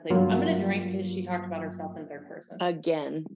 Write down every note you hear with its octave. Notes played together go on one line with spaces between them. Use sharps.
G2 F#3 A#3 F4